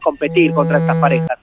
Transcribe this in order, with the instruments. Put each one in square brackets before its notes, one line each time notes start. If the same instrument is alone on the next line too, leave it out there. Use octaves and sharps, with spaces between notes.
[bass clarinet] E3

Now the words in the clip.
competir contra estas parejas.